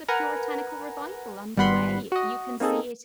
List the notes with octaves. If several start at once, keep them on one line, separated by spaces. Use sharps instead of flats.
A#4 B4 F#5 G#5 A#5
G#1 G3 B3 F#5 B5 C6
F#4 D#5
A#3 C4 D#4 G#4 A4